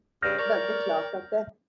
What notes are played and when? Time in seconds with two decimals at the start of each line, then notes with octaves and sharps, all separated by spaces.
0.22 G2 C#3 G3 F6 G6 A#6
0.38 A#4 C#5 D5